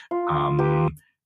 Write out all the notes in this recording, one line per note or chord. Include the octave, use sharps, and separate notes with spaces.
F4
G4 B4 G5 A#5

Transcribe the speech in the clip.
Ähm,